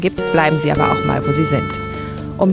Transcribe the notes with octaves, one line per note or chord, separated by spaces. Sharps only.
F#3 A#4
D2 G2 C#4 A4
A4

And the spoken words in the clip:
gibt, bleiben sie aber auch mal, wo sie sind. Um